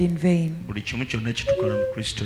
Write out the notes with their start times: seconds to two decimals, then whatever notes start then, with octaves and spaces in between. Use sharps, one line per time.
1.46 C#5
1.56 F#4
1.66 C5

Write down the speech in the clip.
in vain. buli kimu kyonna kye tukola mu kristo